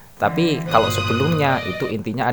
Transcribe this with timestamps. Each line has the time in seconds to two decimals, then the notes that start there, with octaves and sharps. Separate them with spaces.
0.21 D3 E3
0.65 G1 A#2 C5 D#6 F#6
1.45 D5 D#5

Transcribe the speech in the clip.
tapi kalau sebelumnya itu intinya